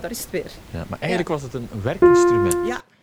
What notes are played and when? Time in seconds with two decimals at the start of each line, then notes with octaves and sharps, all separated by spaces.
2.02 F4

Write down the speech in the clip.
daar is het weer. Ja, maar eigenlijk ja. was het een werkinstrument. Ja,